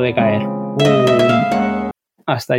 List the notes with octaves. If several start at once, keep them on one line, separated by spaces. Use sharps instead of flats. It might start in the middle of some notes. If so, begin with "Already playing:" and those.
Already playing: E2
C#3 E3 G#3 C4 F4
E5
A2 E3 G#3 D#5
E5
E5
F5
D#2 D#3 G#3 C#4 F#5